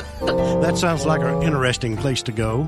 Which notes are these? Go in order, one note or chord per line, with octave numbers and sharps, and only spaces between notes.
C2 C3 F3
C#3 E3